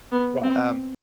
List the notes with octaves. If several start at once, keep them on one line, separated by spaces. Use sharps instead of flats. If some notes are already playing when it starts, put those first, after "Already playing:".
B3
C4